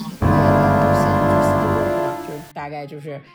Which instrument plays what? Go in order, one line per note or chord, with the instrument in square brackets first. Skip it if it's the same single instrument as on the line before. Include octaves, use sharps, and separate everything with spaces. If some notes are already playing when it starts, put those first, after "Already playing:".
[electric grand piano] G1 [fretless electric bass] F#2 D#3 A3 [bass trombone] G#3 [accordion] D4 E4 F4